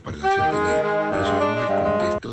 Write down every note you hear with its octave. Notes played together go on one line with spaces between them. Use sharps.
G4
D#3
G#3
D#3
G#3
D#3
G2
G#3
D4
G#3
G2
G#3
F3